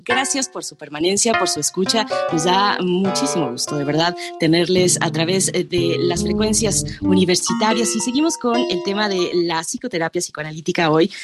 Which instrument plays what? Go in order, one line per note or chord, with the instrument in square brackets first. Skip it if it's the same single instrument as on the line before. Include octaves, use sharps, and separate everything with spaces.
[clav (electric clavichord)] F#4 C5 A5
F4 D#5
[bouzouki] C4
F#4 C#5 D5
B3 G4
D3 B3 G#4
F4
[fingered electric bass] C3 D#3 A3
[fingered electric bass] C3 [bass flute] G#4
[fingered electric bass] D#2 F3 [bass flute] G#3
[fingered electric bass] F1 G#2
[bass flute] D3
[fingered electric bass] G2 G3 [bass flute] D4
[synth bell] A#3 A#5 C#6 D#6 F#7
F4 B4 E6 B6 E7 F7
A#5
F4 D#5 F5 B5
D6